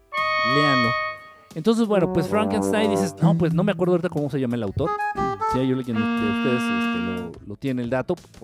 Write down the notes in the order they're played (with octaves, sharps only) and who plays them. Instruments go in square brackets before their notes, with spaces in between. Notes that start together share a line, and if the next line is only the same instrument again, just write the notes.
[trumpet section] D#5 C#6
[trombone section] F#3
G2
G2
[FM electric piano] E3
[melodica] G#4
G#5
G4
A4
[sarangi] A#3